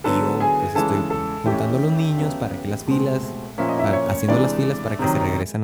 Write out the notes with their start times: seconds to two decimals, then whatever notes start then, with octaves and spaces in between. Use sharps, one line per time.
0.04 D3 F#3 B3 A4 A5
0.40 G#4 G#5
0.75 C#3 E3 G#3 A4 A5
1.10 A4 A5
1.46 E3 A3 C#4 G4 G5
2.17 C#3 F#3 B3
2.87 B2 G#3 C4
3.58 A#2 F3 A#3 C#4 E5
3.69 D#5
3.79 E4 E5
3.93 C#4 C#5
4.28 C3 E3 G#3 D4 D5
4.99 C3 D#3 F#3